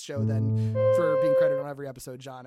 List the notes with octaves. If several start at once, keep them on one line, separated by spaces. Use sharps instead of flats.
A2
C5